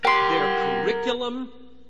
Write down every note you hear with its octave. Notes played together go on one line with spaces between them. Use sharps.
G4 A#4 F#5 C6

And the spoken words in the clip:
their curriculum.